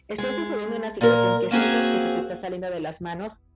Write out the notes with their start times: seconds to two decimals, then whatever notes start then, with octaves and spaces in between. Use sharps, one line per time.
0.18 G#3
1.01 A#2 A#4
1.51 A#3 C4 C#4 F#4 G#4